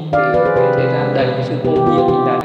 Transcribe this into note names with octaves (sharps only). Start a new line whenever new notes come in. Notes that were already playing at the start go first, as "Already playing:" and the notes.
Already playing: D#3
D4 D5 F5
F3 B4 D5
G#4 C5
C3 G4 B4
C3
G#3
B2
B2
B3 G4
G4
B3 F4
G4
D#4 G4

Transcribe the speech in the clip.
từ cái thế gian đầy cái sự ô nhiễm mình đạt